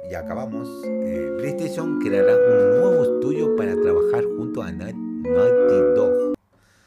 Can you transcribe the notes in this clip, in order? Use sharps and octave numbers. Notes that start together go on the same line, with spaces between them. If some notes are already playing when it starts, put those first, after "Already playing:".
Already playing: C#5
A3
C#4 F4
A3 C5
C#4 F4
G3
B3 D4 F4
G3 B4
B3 D4 F4
A#3
D#4 F#4
A#3 A4
G#4
D#4 F#4
G#4
F#3
A#3 D#4
F#3
A#3 D#4
B3 B4
D4 F#4
B3
D4